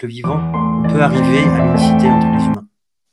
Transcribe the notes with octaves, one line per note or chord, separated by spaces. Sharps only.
E2 D6
A3 C6
E3 D5
C4 D5
D5
E2
E5
A3
G5
E3 A5
C4